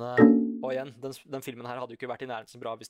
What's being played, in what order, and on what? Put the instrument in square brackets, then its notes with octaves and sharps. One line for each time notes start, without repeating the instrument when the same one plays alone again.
[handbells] A#3 C#4 D4 F#4 A4 A#6